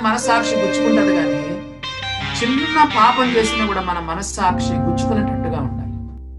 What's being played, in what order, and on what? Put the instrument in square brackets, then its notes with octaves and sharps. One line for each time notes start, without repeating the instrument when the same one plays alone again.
[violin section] D4 C5 D#5
[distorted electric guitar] C5
G5
C#3
A#3
A#4
G3
A#5
F2
D4
[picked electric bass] G1 A#3 [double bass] C3 C4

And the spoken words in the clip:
మనస్సాక్షి గుచ్చుకుంటది కానీ చిన్న పాపం చేసినా కూడా మన మనస్సాక్షి గుచ్చుకునేటట్టుగా ఉండాలి.